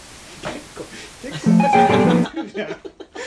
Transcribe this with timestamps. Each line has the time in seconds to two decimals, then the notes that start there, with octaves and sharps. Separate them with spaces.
1.46 F3 A3
1.60 G#5
1.73 A#3 G#4 C#5 G5
1.89 G2 B2 G3 A4 D5 C6
2.04 F3 A#3 B3 D#4 B4